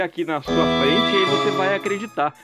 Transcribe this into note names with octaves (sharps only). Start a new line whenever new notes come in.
E2 E4 D6
C#3
D#6